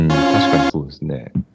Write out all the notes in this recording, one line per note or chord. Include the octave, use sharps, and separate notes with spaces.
C#4 F4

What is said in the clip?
ん、確かにそうですね。